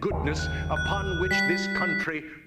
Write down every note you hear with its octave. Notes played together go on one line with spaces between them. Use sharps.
F#1 D#2
F#6
F#6
G3 B6